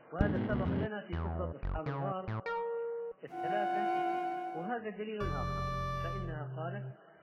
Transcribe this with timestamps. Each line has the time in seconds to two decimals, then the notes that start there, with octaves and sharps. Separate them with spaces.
0.21 E2 G#2 D3
0.35 G#2 B2
0.49 C#2 B2
0.65 F2 G#2 C3
1.13 E2
1.63 F#1
1.86 C#3
2.28 A2
2.46 A#4
3.33 F4 F#5
5.21 E1 F2 C3 D5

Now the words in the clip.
وهذا سبق لنا في قصة أصحاب الغار. الثلاثة وهذا دليل آخر فإنها قالت